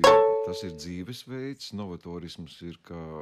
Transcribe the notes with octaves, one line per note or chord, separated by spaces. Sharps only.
A4 C#5